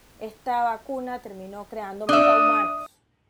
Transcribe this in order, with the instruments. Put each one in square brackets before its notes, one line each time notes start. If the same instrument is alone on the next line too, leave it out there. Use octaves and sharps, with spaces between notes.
[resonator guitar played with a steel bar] D4 E5 [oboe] D#6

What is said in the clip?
esta vacuna terminó creando metahumanos.